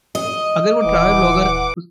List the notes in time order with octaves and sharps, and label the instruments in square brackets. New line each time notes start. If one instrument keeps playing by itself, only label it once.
[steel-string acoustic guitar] D#5
[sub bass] D#1 [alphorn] E3 [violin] F#5 D6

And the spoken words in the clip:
अगर वो ट्रैवल ब्लॉगर